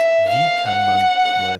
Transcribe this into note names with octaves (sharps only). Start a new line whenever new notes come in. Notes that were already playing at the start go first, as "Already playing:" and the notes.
Already playing: E5
F5
F#5